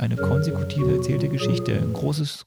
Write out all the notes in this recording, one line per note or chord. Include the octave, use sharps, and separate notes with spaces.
F#2 C#3 F#3 A#4
F#2 C#3 F#3
E2 B2 F#3 F#4
A#2 F#3
A#2 F#3 G#4
F#2 E3